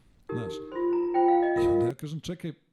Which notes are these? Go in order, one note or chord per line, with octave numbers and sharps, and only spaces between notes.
D#4 G4 A#4
F4 C5 C6
A#5
F4 C5 G5
F5
D#5
F4 A#4 F5